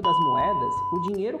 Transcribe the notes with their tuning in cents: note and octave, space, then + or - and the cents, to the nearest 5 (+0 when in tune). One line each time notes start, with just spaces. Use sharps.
B5 +20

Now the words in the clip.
das moedas, o dinheiro